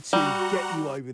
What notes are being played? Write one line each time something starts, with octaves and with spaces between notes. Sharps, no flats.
G3 F#4 F#5 A#5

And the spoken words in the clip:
to get you over